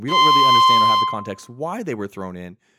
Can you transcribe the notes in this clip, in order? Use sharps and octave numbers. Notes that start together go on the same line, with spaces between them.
C6